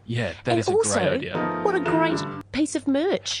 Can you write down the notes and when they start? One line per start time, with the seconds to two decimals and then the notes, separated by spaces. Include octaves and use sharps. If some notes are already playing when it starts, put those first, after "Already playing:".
1.34 F3 A3 B3 D#4 A#4 D#5
1.85 E3 A3 F4 A#5 F#6 E7
2.10 G2 D3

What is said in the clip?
Yeah, that and is a also, great idea. What a great piece of merch.